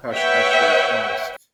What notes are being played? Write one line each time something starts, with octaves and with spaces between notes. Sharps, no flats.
B4 C#5 E5 F#5 G5